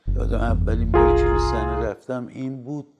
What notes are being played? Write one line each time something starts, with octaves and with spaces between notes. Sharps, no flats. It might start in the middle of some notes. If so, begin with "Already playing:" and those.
F#1
E2
C2 F4 G#4 A#5